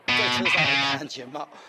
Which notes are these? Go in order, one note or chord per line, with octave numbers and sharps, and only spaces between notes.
B2
D#3
C#3